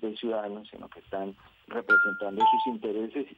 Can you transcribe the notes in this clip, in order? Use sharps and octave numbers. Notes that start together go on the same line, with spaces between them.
F6
A5